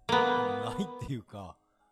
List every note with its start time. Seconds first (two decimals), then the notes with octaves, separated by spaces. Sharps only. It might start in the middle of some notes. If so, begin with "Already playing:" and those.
0.09 A#3 B3